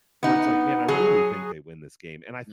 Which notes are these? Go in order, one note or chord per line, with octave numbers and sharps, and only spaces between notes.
B3 D#4
F#3 G#4